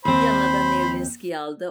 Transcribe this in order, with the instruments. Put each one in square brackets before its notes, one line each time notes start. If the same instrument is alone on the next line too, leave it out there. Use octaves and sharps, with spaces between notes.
[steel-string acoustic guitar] D#2 C4 [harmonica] C5 B5